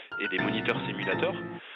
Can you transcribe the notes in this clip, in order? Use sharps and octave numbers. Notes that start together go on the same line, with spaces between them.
F6
F#6
C2 A#2 F#3 A6
C#2 C3 F#3
A#6
A1 A2 F3 A3 A6